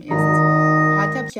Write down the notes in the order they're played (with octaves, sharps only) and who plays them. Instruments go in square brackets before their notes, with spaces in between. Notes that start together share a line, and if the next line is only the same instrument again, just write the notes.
[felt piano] G#1 A#5 [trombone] D#3 [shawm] D#5